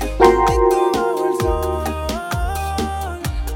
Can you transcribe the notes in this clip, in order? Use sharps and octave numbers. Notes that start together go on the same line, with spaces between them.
F4 F#4 A#4 G5 A#5 C6